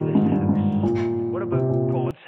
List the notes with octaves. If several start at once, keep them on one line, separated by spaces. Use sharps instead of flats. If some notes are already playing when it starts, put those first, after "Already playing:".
Already playing: A#2 D#3 G3
G#2
G#2
G2
G#2
A#2
C3
A#2